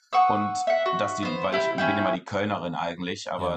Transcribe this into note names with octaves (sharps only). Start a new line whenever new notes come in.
F#5 C#6 D#6 E6
E5 F#5
F#4
B3 C5
E4 G4
C#4 E4 G5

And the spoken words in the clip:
und dass die, weil ich bin immer die Kölnerin eigentlich, aber ja.